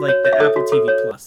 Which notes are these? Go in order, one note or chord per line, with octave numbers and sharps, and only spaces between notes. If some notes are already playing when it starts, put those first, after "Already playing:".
Already playing: F#4
C#5
C#5
E5
A4 D#5
F#4
A4
C#5